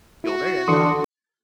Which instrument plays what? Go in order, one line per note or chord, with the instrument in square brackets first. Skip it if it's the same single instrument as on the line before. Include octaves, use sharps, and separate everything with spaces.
[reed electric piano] E4 [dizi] F#4
[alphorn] D3 [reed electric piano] E3 D#6 [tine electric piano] C6 C#7